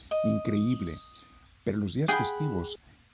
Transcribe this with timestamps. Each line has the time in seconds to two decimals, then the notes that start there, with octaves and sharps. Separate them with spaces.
0.11 D#5
2.08 G#4 F#5 G5 B5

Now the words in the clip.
increíble. Pero los días festivos